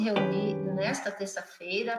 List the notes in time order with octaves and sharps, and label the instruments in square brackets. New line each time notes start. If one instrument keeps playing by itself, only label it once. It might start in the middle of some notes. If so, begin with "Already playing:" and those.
[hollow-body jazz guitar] C2 F#2 D#3 C#4 G4 B4